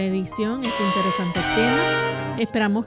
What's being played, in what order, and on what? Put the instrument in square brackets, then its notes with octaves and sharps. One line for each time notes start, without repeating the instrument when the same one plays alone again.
[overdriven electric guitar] B4 C#5
[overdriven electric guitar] C3 [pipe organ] D#4 G5 F#6 [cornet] F#5
[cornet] A#4
[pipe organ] G2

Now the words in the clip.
edición, este interesante tema. Esperamos